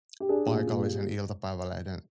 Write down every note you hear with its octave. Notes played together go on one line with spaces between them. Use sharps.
G4
D4 G#4
A#2
A#2
G3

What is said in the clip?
paikallisen iltapäivälehden